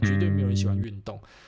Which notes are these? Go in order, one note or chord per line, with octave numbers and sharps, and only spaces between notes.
G2